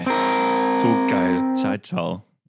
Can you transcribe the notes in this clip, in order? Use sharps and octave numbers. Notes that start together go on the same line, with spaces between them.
C4 A#4